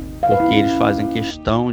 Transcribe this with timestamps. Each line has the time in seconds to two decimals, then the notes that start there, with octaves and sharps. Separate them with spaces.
0.23 F5
0.31 B4
0.40 E4
0.48 C#4